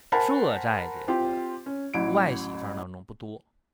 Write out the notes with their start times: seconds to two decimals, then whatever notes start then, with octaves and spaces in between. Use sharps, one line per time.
0.12 A#4 C5 F#5 G#5 A5 B5
1.08 C4 F4 G4
1.66 C#4
1.94 A1 F#3 E4 D7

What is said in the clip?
这在这个外洗方当中不多